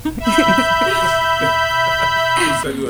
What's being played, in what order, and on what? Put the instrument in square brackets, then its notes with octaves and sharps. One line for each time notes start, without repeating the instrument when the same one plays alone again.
[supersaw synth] E5 B5 G6